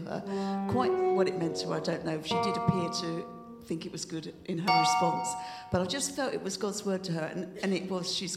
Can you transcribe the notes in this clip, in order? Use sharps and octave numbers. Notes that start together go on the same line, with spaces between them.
G3
F#4
F#2
A#3
F#5 A#5 D6 F6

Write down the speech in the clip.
her. Quite what it meant to her, I don't know. She did appear to think it was good in her response. But I just felt it was God's word to her, and, and it was she's